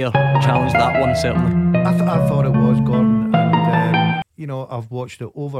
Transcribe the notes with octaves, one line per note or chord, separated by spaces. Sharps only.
C#3 G#5
A#5
E2 G#5
F5
E2 E5
F3
B2 D#5
C#2
A3
A3
E3 F5
A#5
E3 A5
G5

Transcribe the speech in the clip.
fair challenge. That one certainly. I, th- I thought it was Gordon, and um, you know I've watched it over